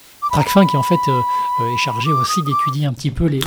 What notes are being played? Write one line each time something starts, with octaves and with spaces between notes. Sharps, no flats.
D6
B5
A#5
B5
D6
D#6
D#6
D6